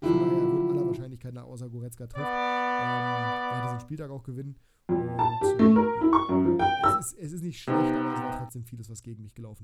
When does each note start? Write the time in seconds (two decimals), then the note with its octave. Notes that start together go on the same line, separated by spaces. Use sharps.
0.02 D3 F3 F#3 E4 F4 G4
2.14 B3 D5
4.89 F2
5.19 A5
5.41 G4
5.59 A3
5.76 A#4
6.01 E4
6.13 C#6
6.29 F#2
6.45 F3
6.59 G5
6.84 E6
7.67 C3 B3 D#4